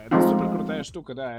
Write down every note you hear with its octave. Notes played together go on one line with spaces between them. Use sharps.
F3 G#3 A3 C4 D#4 F4